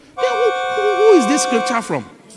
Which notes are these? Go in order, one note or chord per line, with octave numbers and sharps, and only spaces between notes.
C5 F#5 C#6 D6